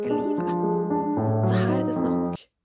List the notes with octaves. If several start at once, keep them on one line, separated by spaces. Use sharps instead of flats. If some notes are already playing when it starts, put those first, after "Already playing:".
Already playing: G#3
D4
F3
G#3
D4
A2
F#3
D#4
F2